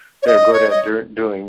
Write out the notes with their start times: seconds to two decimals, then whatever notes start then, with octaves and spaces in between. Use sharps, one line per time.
0.22 C#5
0.27 D#5
0.53 C#5
0.70 D#5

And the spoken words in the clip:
they're good at doing.